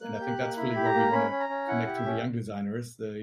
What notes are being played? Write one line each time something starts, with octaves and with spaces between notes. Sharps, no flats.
A#3 F#6
G6
G4
F#6
A#3
E4 B5
G4
A#5
A#3
C#4 B5
C#4
A#5
C#4
E4 F#5
G4
E5
C#4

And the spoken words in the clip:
And i think that's really where we want to connect to the young designers the